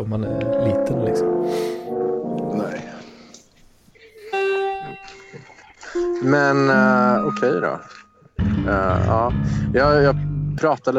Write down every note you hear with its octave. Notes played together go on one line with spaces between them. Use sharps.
G#2 C#4 E4 C5 C#5
D2 F3 A3 B3 F4 A4
D2 B2 A#3 F#4
D3 D#3 F3 G3 G#3 A#3
G4
F4
G#3
D#6
A1 F#2 G#3
C2 G2 D4
F2 A2 C3
G2
G#1 C#2
G1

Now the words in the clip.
om man är liten liksom. Nej. Men uh, okej då. Eh, ja. jag, jag pratade